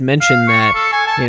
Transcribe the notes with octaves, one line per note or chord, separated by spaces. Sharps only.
F5
C#6
C#6
A4
G#5
A5